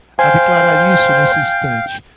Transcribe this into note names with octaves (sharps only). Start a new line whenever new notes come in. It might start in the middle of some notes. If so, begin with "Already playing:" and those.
C5 F5 G5 G#5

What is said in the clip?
a declarar isso nesse instante.